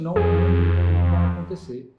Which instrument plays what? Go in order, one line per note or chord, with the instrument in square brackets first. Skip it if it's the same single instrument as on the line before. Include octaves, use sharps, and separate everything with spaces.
[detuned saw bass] F2 [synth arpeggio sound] G#4